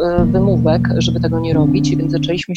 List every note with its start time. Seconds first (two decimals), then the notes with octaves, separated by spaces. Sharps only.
0.18 E2 B2 F#3 A#3
1.52 D3 C4 D4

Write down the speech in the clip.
y, wymówek, żeby tego nie robić, więc zaczęliśmy